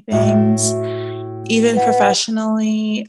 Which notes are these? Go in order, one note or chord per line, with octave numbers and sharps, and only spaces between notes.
A2 F#4 E5
B4 F#5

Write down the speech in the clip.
things even professionally,